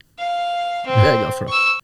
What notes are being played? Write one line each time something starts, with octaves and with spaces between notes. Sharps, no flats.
F5
C4
C#6 E6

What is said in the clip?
Det er jeg glad for, da.